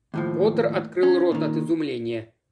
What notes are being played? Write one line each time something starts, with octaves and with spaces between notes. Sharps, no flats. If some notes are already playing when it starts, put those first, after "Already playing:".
D#2 A2 F3
C#4
A#2 D#3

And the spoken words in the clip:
Поттер открыл рот от изумления.